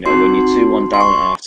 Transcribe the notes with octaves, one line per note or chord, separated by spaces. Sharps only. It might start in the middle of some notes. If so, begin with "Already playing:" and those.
C4 D#4 F#4 C6
C6
C#6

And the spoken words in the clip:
know, when you're 2 1 down at half